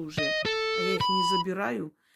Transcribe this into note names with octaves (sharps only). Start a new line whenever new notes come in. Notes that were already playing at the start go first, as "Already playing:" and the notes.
D#5
A4
B5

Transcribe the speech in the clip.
уже, а я их не забираю.